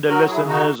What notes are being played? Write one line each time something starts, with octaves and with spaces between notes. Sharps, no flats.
F#3 F#4 A#4
E4 G#4
C#3
D#4 F#4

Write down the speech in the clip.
the listeners